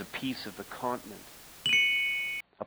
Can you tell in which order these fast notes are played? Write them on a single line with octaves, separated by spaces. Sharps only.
F#7 D#7 C#7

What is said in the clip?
a piece of the continent, a